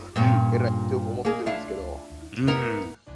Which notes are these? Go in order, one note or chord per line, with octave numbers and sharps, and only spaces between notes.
G2 A#2 C#4
A#3 G#4
D4 E4 F4
B3 E4 A#4